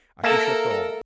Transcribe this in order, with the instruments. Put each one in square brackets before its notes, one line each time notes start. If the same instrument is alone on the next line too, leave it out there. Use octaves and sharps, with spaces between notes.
[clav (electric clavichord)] A#3 E5 A5 [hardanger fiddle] A4 A#4